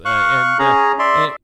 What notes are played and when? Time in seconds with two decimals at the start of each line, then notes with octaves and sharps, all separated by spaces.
0.05 F5 C#6 F#6
0.59 C#4 G#4 A#5
0.99 D5 E5 C6